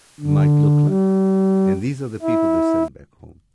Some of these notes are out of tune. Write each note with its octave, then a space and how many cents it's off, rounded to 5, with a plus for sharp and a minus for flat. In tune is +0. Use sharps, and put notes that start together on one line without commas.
D3 +5
G3 -40
E4 -20